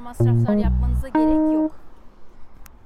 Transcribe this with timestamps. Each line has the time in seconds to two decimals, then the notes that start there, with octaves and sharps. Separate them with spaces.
0.20 A#2
0.48 G#3
0.64 B1
1.15 D#4